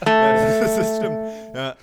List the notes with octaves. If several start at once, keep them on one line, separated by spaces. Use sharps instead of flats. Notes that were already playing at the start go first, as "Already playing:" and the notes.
A3